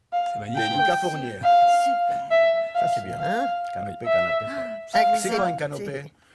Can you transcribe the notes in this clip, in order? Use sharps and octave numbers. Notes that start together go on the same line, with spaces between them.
F5
G5
F5
E5
F5
F5
E5
F5